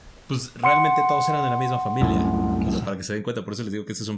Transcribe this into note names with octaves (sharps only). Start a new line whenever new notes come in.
F#5 C6 C#7
C2 F#2 A2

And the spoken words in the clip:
pues realmente todos eran de la misma familia. O sea, para que se den cuenta, por eso les digo que este es un